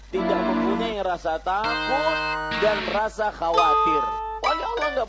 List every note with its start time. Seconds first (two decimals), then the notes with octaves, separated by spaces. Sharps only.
0.15 F#3 A#3 D4 E4 F4
1.65 D#3 D#4 C5 F#6
2.52 A3 A#3
3.54 A4 D#6
4.44 B5 D6 E6
4.77 D5 F#5